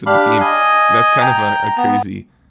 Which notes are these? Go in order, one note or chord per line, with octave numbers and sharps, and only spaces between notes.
D4 G4 F5 B5
D#5 G#5
G5 A#5
B3